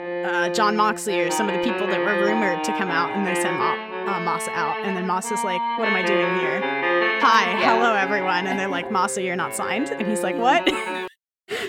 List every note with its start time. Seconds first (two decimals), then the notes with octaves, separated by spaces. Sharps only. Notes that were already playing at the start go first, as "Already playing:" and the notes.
Already playing: F3
1.07 F3
1.28 D#3
1.47 F3
1.68 F#3
1.87 F3
2.07 F3
2.27 D#3
2.87 C#3
3.06 D#3
3.26 F3
3.45 F#3
3.60 A3
3.90 F#3
4.05 A3
5.24 A#3
5.78 A#3
5.83 A3
6.03 F3
6.21 F#3
6.42 C3
6.61 C#3
6.82 F3
7.01 A3
7.21 A#3
7.40 A3
7.53 A3
7.61 F#3
7.80 C3
7.99 C#3
8.20 D#3
8.40 C#3
8.60 A2
8.78 C3
9.38 A2
9.58 C3
9.77 C#3
9.98 F3
10.57 F#3
10.72 A3
10.86 F#3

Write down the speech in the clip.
uh John Moxley or some of the people that were rumored to come out and they send Ma- uh, Masa out. And then Masa's like, what am I doing here? Hi, Yeah. hello everyone. And they're like, Masa, you're not signed. And he's like, what?